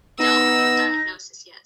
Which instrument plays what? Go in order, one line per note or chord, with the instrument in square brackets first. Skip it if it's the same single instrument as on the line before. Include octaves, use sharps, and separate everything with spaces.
[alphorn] B3 [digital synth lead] D#4 [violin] E6 [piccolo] A#6